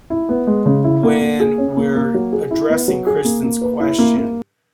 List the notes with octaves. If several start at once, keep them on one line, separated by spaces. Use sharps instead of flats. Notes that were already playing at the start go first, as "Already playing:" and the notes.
E4
B3
G#3
C#3
E4
A#3
A#3
G#4
C#4
A#3
A#3
F#3
G#4
E4
B3
F#3
G#4
A#3
A#3
B4
E4
A#3
A#3